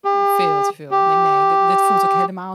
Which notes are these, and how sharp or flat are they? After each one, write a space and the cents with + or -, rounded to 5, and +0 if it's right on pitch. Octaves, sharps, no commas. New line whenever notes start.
G4 +35
G4 +0